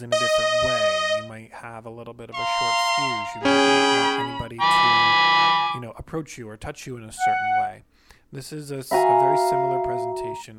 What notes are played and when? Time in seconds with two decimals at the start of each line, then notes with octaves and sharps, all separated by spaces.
0.12 D#5
2.35 F5 A#5 C6
3.45 C#4 G#4 G5 B5
4.61 G#5 B5 D6
7.19 F#5
8.91 F#4 E5 F5 G#5 A#5 B5